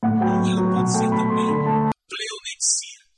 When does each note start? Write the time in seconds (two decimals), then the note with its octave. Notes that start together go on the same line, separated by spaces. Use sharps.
0.03 A2 F#5
0.21 F#3 B3 G5
0.40 A2
0.57 F#3 B3
0.76 B2 F#5
0.94 A3 G5
1.12 B2 B5
1.30 A3 C6
1.48 D3 B5
1.66 A3 A5